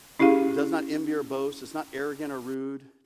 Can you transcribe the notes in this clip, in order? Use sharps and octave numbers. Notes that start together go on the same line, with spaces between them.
C#4 E4 G4 G#4 F5